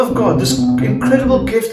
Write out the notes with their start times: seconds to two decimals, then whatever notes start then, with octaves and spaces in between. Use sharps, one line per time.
0.10 C4
0.14 B2 B3
0.36 C3 C4
0.49 C4
0.58 B2 B3
0.79 C3 C4
1.01 B2 B3
1.24 C2 C3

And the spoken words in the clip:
of God, this incredible gift